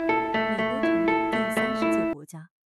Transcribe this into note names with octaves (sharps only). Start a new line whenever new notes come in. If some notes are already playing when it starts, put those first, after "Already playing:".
Already playing: E4
A4
A3
A3
E4
A4
A3
A3
E4